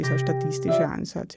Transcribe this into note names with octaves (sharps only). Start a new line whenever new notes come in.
C3 G4 A#6
F4 D5 E5 E6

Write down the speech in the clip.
dieser statistische Ansatz.